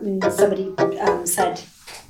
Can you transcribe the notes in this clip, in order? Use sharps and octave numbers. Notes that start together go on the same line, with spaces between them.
F#2 F3 D#4 A#4 B5
G3 G#3
E3 F3 C#4 D#4 G4
D4 G#4 B4 B5
A4 A#4 A5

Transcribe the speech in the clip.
And somebody um, said